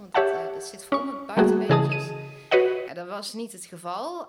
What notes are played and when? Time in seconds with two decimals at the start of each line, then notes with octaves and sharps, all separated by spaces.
0.14 G4 C#5 E5 F#5 A5
0.92 C#4 C#6
1.37 G3 A3 A#3 F#4 G#4
1.69 C#3 E3 G#4 D#5 A5 D#6
1.92 D#7
2.51 F#4 B4 C#5 D#5 F#5